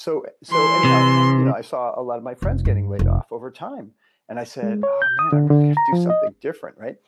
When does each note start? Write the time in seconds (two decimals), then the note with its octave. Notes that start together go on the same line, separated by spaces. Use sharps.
0.51 E3 C6
0.85 C3
2.42 F1
2.65 G2
2.99 F1
4.63 G#3
4.83 C#5
5.02 G6
5.19 D#6
5.32 D3
5.50 D3
5.77 A#5
5.93 F3
6.10 D#5